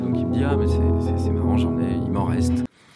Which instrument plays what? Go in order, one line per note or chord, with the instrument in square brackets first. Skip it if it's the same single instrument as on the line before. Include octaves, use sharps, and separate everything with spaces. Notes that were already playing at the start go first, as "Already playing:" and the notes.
Already playing: [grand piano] B2 G#3
[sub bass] F#2 [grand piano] E4
[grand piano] C4
[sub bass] F2
[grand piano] G#3
[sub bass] E2
[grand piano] B2
[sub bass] F2 [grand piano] E4
[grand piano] C4
G#3
B2
E4
[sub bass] F#2 [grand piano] C4
[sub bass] G2
[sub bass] F#2 [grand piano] G#3
[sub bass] F#2 [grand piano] B2
[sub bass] F2 [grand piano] B3